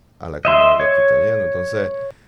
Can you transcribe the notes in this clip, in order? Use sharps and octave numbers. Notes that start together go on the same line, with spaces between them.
D#5 E5 C6
C#5